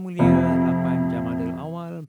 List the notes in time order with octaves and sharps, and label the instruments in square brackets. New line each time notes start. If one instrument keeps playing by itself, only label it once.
[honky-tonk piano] F2 C3 F3